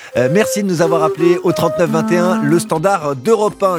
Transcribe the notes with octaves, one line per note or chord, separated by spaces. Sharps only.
C5
G4
F#4
D#5
A3